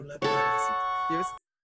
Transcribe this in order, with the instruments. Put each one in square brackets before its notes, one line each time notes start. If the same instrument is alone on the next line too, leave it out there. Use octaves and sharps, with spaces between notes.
[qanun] A4 C#5 [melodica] F#5 C#6